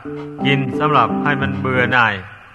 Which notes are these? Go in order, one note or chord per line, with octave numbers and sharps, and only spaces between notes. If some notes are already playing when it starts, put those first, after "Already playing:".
D3
G3 C4
D3
G3 C4
G2
D#3 G#3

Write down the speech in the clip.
กินสำหรับให้มันเบื่อหน่าย